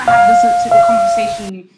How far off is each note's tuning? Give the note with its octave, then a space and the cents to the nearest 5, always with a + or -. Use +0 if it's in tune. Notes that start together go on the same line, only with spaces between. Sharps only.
F5 +15
F5 -35